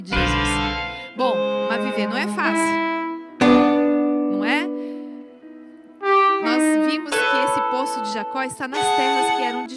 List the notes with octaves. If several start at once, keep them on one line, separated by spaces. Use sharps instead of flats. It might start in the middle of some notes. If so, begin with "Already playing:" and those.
B1 G3 D4 A4 B4 C5 F5
G#3 C5
E4
B3 D4
G4
D#4
A4 B4 C#5
G#4 F#5 A5